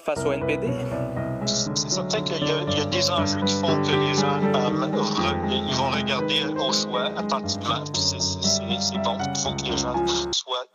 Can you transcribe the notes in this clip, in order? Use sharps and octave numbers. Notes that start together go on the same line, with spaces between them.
C2 A#4
C2 B4
B2 C#5
C2 D5
C2 D#5
G#3 E5
D3
F#3
D3
D3 D5
G2 D5
D3 C#5
G2
G3 B4
D3 G4
D3 G4
G3 G#4
G3 A4
D#3
G#3
F2
G#3
C3
G#3
D#3 B4
D#3
C5
G#3
G#3 D#5
G#3
G2
D3
F#2
F#2
G3 E5
G3 F5
G3 E5
C#3 F#5
C#2
C#2
F3 G#5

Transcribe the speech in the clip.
face au NPD? C'est certain qu'il y, a des enjeux qui font que les gens euh, ils vont regarder au choix attentivement. C'est bon. Il faut que les gens soient